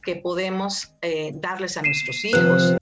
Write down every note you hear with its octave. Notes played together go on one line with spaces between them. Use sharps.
C7 D#7 E7
C3 F3 B4 F#6